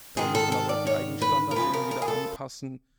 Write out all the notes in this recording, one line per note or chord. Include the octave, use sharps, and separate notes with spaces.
G#2 D#3 G#4
A4
A4
D5
C#5
B4
A#4
F#2 C#3 F3 B4
A#4
A#4
G#4
A4